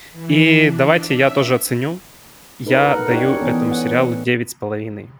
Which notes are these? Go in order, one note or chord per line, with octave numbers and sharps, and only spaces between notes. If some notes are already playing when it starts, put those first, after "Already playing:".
E3
D4
E5
D#4 A4 B4
A#4 F#5
D4 D#4 G4 C#5 F#5
C#4 C#5
E3 B3 G#4
F#5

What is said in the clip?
И давайте я тоже оценю я даю этому сериалу 9,5.